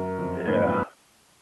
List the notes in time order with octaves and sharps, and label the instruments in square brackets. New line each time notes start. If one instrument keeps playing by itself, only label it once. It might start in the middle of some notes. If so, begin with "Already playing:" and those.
Already playing: [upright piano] F#2 [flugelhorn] A#4
[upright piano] F2
[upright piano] F2 G#2 [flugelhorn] B4
[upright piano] F#2 A#2
A#2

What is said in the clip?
yeah.